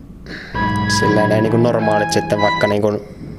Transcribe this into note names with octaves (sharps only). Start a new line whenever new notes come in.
B1 G#2 B5 G#6
A#2 D3 F#3
E3 A3
G#5
B5 B6